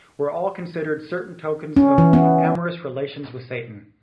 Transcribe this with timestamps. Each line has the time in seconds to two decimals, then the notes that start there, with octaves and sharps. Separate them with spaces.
1.76 C#4
1.98 E3
2.13 B3